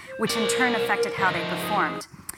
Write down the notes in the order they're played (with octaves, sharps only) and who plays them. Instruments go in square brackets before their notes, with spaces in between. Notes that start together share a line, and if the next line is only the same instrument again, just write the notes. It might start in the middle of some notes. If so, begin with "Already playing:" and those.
[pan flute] C5
[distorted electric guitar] C4 D5 [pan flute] A#4
[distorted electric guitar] F3 D#4 [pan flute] E5
[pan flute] G#4